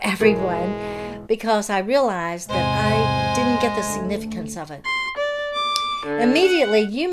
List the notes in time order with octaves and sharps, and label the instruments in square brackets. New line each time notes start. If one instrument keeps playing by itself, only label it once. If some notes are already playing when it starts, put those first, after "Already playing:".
[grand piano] B1 G#2 E3 [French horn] G#3 [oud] G#4 A#4
[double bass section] E2 G#2 C3 [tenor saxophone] G#3 [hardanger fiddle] C5 G#5
[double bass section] D2 A3
[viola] C6
D5
D6
D3
F#5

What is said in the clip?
everyone because I realized that I didn't get the significance of it. Immediately, you